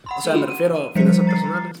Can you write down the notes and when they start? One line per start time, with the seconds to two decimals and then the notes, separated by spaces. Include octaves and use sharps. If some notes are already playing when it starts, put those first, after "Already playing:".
0.06 F#5 B5 C6
0.50 D#7
0.95 F3 G3 C5 B6 C#7
1.27 A#5 A6 C7